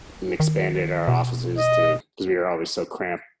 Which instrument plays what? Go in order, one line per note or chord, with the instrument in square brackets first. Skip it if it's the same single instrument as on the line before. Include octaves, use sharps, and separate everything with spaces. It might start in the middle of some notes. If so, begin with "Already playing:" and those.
[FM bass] D#3
B2
[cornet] D#5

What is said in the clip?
and expanded our offices to because we were always so cramped